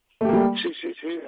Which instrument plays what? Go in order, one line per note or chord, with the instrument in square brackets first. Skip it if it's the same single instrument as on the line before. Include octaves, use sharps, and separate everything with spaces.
[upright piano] A3
G4
A#3
G3